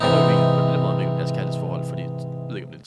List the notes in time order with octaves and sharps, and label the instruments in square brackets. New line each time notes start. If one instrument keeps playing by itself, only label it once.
[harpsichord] G#2 C3 E3 D#4